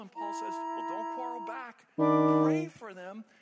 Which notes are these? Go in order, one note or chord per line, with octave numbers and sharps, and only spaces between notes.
E4 A#5
D#3 D4 B5 D6